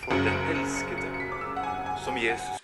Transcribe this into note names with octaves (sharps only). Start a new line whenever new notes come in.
D7
F#1 F#2 C#3 F#3 C#7
C#7
D7
C#7
C#7
C#7
C#7
B6
D6
E6
F#5
G#5
G#5
G#5
F#5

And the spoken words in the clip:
for den elskede, som Jesus